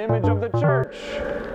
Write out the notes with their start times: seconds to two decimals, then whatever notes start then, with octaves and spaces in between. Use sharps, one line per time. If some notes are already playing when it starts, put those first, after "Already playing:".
0.09 A#2
0.24 G2
0.54 A#2
0.64 D#3
0.69 C3